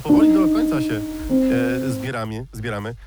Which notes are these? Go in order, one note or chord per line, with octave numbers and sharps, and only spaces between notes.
D4
D#4
C4